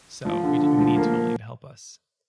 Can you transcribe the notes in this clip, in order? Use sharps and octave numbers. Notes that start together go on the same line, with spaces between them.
F3
D3
D3
F3
A#3
A#3